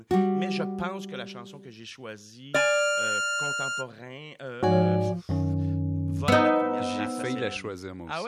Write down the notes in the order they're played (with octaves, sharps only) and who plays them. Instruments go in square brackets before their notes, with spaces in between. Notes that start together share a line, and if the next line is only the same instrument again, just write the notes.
[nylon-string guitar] G3 F#4
[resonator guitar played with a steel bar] D5 G#5 [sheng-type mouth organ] F6
[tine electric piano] G#2 [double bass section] F3 [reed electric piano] F#4 G#5 [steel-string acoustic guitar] C#5 D5
[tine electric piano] F#2 D#3 C#4
[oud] B3 D#4 [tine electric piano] C5 F#5 E6